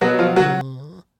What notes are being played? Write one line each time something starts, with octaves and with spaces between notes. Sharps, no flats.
B2 F#3 F#4
F3 F4
F#3 F#4